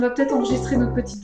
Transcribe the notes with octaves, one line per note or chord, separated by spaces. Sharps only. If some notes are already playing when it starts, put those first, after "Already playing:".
A#4
A4
G4
C2 F#4
C2 F#4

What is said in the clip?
va peut-être enregistrer notre petite